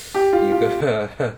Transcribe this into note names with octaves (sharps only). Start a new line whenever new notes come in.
G4
F4
F4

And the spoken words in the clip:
一个